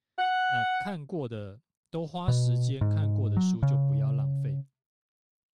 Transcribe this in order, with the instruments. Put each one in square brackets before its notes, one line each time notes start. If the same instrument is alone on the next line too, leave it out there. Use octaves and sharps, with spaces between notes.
[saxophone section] F#5
[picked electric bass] B2
G#2
F#3
C#3